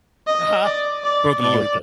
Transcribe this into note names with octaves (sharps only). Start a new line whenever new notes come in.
D#5
D5
D5
D5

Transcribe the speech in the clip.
Ajá. Pero tú no lo viste.